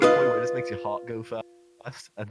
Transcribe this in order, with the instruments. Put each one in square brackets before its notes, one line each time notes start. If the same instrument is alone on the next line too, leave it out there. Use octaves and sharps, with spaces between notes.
[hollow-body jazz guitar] F4 B4 D#5